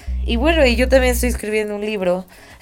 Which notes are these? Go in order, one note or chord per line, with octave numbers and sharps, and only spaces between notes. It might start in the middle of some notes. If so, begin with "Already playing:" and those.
B1